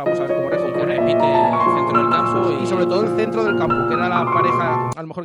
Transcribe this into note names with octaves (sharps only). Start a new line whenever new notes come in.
F3 D#5
F3 C#5
F3 D5
F3 D#5
D#5
A#2 E5
F3 A#5
A5
A#2 G#5
C#6
C6
F3
C6
A#2
E6
A#2 E6
F3
A#2
F3
F3
F3
A#2 F6
A#2 E6
A#2 D#6
B2 D6
C6
C#6
B2
C6
B2
A5